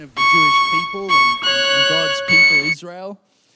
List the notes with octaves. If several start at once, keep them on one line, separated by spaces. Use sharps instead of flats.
C#6
C#6
C#5 F#6
C#7